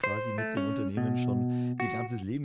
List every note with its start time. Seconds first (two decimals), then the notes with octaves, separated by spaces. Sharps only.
0.04 C5
0.38 A3
0.57 C#4
0.97 B2
1.80 F#4